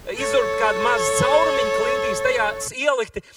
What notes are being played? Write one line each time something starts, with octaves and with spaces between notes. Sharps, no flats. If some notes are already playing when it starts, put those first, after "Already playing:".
A4 C#5